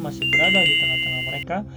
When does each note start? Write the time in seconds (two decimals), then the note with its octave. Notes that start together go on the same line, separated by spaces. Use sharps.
0.22 F7
0.33 C7
0.44 F#7
0.55 F7
0.66 F#7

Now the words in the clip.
masih berada di tengah-tengah mereka,